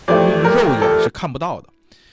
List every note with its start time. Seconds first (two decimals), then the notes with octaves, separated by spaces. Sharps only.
0.08 F2 C3 E3 A3 D5
0.45 A#4
0.82 A4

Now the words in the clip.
用肉眼是看不到的。